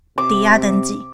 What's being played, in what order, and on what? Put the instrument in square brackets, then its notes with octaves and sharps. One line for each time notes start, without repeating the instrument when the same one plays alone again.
[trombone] C3 [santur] D6